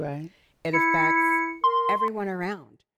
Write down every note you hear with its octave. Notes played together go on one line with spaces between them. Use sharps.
E4 C#7
A#4 C6